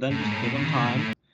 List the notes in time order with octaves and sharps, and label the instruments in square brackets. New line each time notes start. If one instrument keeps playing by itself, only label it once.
[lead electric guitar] A2
G#2
A2
B2
C#3
D#3
C#3
A2
A2